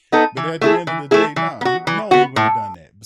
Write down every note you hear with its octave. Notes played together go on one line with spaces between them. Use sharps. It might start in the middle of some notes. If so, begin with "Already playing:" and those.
B3 D#4 A4
E3
A3 E4 G#4
E3
A3 E4 G#4
E3
B3
F#4
E3
B3 F#4
A2